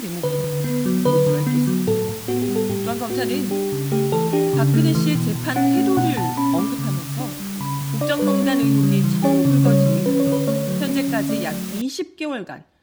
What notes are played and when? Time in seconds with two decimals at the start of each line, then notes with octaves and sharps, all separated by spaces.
0.23 D3 B4
0.44 D3
0.64 B3
0.86 F#3
1.05 D3 B4
1.26 D3
1.47 B3
1.67 F#3
1.87 A2 A4
2.08 A2
2.28 B3 F#4
2.42 G4
2.49 G3
2.56 A4
2.69 A2 G4
2.90 A2
3.10 B3 F#4
3.31 G3
3.51 D4 G4
3.72 C#3
3.92 A3 G4
4.12 E3 A4
4.33 D4 G4
4.53 C#3
4.74 A3
4.95 E3
5.15 B2
5.35 B2
5.56 C#4 F#5
5.77 A3
5.97 B2 F#5
6.17 B2 A5
6.37 C#4 B5
6.58 A3 D6
6.79 C#3
6.99 C#3
7.19 D4
7.40 G3
7.60 C#3 B5
7.81 C#3
8.01 D4 D5
8.10 C#5
8.19 G3 B4
8.28 C#5
8.42 C#4
8.63 C#3
8.83 G3
9.04 E3
9.24 C#4 C#5
9.45 C#3
9.65 G3 C#5
9.86 E3
10.06 C#4 B4
10.20 C#5
10.27 D3
10.32 B4
10.47 A3 C#5
10.67 F#3
10.88 C#4
11.08 D3
11.29 A3 D5
11.50 F#3